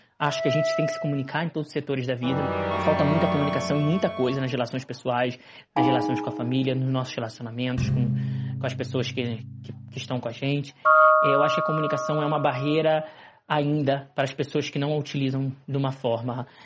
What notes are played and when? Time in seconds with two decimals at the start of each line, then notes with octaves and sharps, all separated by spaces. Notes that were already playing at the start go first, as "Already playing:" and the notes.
0.24 E5
2.23 F#2 D#3 E3 G3
2.71 A3 C#6
5.76 D#4 G#4 F5 G#5 A5 B5
7.78 G#2 C3
10.85 D#5 C#6 D#6 F6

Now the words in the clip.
acho que a gente tem que se comunicar em todos os setores da vida. Falta muita comunicação e muita coisa nas relações pessoais, nas relações com a família, nos nossos relacionamentos com, com as pessoas que, que, que estão com a gente. Eu acho que a comunicação é uma barreira ainda para as pessoas que não a utilizam de uma forma